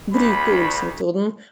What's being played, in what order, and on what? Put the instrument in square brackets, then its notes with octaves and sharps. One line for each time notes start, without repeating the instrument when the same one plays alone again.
[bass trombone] D2 [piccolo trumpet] B5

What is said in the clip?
Bruke Ols-metoden.